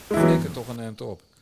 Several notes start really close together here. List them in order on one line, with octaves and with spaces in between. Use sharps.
G#3 E4 E3 F#3 B3